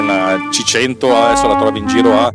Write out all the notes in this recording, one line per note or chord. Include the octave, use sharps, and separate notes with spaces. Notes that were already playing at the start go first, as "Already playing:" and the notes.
Already playing: D4
C#4
C4
C#4